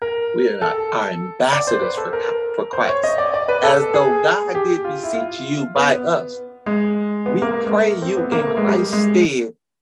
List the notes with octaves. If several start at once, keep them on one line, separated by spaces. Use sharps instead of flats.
A#4
A4
D5
C5
B4
A4
A#4
C5
C#5
D#5
D5
D5
B4
A4
G#4
G4
F4
E4
F4
B3
B3
G#3
B3
A#3
G#3
A3
C4
B3
A#3
A3
G#3
G3
G#3